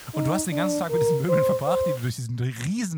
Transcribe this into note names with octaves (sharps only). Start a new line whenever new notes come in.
D#4
D4
A#4
C5
C5